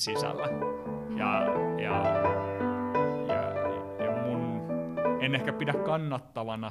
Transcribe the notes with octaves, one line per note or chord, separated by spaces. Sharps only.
A4
D3 B4
D5
D2
B4
D2
B3
G5
E5
D5
B4
E3 A4
G2 G5
E5
D5
G2 B4
B3
D3 B4
G2 E5
D5
G2 B4
A3 D5
E5
D5
E3
E2 D5
D5
E2 B4
A3
G3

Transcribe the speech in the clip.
sisällä. Mm. Ja, ja, ja, ja mun en ehkä pidä kannattavana